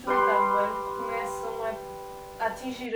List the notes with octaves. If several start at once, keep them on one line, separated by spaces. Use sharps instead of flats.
G3 B4 G5 C6